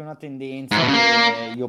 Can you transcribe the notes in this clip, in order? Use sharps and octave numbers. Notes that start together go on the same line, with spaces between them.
G#2
E3
B2
C#3
A#3